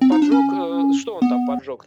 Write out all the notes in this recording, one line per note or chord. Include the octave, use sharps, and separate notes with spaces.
C4
D#4
D4
C#4
B3